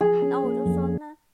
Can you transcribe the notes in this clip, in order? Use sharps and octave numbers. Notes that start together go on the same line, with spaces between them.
F3 G#4
C#4
A#3
F2